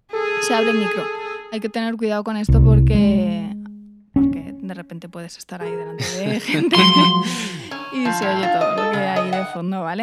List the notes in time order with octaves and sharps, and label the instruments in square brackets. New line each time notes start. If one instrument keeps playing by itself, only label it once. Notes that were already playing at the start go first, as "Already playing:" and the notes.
[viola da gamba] G#4 [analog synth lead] A4
[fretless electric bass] C2
G#3
C#4
[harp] G#4 A#4
[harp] F3 F#3 G#3 [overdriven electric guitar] C6
[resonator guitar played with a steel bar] C#4
F3
A2
F4
D#5
A4
C#3
D#5
F#5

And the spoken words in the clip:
se abre el micro. Hay que tener cuidado con esto porque porque de repente puedes estar ahí delante de gente y se oye todo lo que hay de fondo, ¿vale?